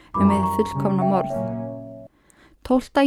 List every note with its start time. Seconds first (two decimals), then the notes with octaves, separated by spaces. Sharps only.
0.14 F#2 E3 G3 B5 D6
0.29 A#5 C#6
0.43 A#5 C#6
0.73 C#3 G3 C#4
1.01 E5 G5
1.30 A#2 F#3 A#3 C#4 C#5 E5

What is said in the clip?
um við fullkomna morð. 12.